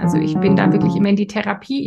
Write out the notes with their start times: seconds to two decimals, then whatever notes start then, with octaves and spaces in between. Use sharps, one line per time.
0.04 F3
0.13 D#3
0.35 F#3
0.47 C#3 F3
0.64 D#3 F#3
0.81 C#3 F3